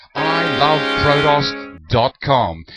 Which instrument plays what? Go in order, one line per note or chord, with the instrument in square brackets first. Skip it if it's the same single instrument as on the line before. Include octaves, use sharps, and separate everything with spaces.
[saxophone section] G#3 C4 C#4 [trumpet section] D#4 F4 G4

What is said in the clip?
I love Prodos.com.